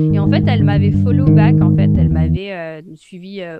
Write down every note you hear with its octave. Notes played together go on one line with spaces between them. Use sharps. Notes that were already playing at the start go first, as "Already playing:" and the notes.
Already playing: D#3
G#2
G#2
G#2
D3
G2
G2
D3
G#2 D#3
G#2
G#2
G#2
E2
E2